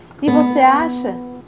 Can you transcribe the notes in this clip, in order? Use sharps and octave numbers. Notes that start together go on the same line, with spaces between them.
B3